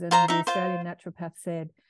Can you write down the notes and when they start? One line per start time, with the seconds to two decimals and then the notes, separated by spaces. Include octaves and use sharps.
0.11 F4 C5 A#5
0.28 D#4 E5
0.47 F4 C5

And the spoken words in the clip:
And the Australian naturopath said,